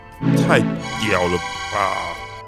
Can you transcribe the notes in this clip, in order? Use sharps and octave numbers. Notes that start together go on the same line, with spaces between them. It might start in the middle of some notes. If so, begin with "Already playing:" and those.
C3 E3 A3 C#4
G5 B5 C#6 C#7